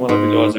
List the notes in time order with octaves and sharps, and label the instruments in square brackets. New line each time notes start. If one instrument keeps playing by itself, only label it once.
[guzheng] G#2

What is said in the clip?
maravilhosa?